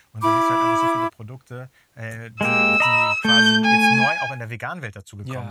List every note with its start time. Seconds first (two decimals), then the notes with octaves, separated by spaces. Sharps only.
0.22 E4 B5 D6
2.41 G#3 A#3 G4 E6
2.80 D#5 A#5 B5
3.25 A3 G6
3.65 G#5